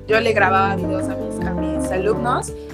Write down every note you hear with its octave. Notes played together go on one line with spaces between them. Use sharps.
C#3
A3
A3
F3
D#4
C4
A3
F3
D#4
C4
F#3
D3